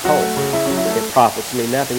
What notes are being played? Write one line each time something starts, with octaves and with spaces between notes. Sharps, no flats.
F#3 F#4
A3
C#3
C#3 E4
F#3 C#4
E4
A3
A4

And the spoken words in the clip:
home, it profits me nothing.